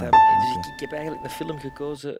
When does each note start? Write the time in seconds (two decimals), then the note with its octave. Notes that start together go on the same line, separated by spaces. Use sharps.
0.13 A5